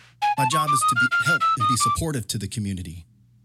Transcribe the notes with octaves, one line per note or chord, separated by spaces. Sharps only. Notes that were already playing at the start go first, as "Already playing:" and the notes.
G#5
A5
C#6
D6
D#6
F6
F6
F6
E6
D#6
D6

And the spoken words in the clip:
My job is to be help and be supportive to the community.